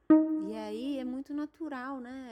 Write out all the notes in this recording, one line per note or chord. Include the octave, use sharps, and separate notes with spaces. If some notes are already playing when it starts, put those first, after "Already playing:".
D#4